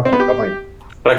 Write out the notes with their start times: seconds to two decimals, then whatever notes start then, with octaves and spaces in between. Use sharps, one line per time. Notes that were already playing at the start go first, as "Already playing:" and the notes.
0.05 C4
0.13 B3
0.20 G4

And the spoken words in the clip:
aqui, calma aí. Para